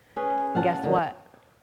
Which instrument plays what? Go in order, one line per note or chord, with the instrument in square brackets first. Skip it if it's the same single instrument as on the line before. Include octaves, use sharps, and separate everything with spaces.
[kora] C#4 G#4 B4
[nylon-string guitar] F5 F#5 A5
D3 D#3